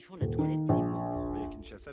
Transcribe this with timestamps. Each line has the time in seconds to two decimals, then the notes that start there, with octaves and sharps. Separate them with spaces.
0.21 D#1
0.39 D#3
0.69 A#1